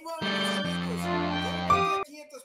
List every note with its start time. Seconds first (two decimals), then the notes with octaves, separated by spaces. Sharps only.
0.22 G3 A3 D5 G6
0.65 F2
1.02 A3 D4 F4
1.33 G5
1.70 G4 F5 D6 D#6